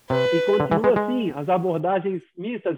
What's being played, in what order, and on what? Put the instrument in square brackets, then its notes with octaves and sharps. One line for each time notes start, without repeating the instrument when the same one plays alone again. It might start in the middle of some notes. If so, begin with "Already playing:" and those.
[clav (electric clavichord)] C3 [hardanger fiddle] B4
[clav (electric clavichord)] D3
E3
G#3
G#3